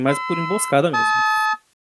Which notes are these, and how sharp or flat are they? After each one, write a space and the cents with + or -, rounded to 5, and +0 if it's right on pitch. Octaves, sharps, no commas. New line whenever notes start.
C6 -45 E6 +0
A5 -25 D#6 +35